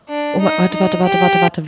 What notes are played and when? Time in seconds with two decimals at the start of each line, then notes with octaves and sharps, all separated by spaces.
0.09 D4
0.41 D#4
0.73 D#4
1.05 G4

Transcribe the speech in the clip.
Oh, warte, warte, warte, warte, warte.